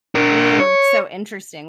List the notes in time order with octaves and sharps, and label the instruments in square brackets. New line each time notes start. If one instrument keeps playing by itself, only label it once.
[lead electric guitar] D4 A#4
C#5